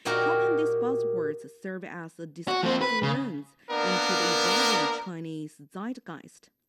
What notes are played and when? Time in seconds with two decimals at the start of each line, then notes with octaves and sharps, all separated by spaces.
0.05 A#2 D#4 F#4 G4 A#4
2.48 F#4
2.63 F3 C4
2.81 B4
3.03 C#3
3.70 A#3 B3 D4 A#4